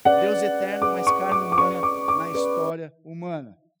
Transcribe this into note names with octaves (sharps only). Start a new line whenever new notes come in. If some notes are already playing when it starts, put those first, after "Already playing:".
C#4 G#4 B4 D5 F#5
C#4 G#4 B4 D5 D6
C#6
D6
D6
C#4 G#4 B4 D5 C#6
D6
D6
C#4 G#4 B4 D5